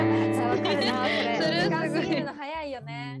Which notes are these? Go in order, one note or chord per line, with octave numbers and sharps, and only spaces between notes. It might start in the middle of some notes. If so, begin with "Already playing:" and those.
Already playing: A2 G#3 D4 F#4 A4 D5
G#3 D4 F#4 A4 D5
D3 F#3 A3 E4 B4